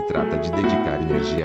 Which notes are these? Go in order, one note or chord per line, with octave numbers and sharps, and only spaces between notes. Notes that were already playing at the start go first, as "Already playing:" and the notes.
Already playing: G#4
F#3 A3
E4
A2 F#4
F#3 A3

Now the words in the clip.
trata de dedicar energia